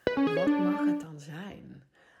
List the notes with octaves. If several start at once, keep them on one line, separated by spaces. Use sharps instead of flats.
B4
C#4
G#4
C#5
D4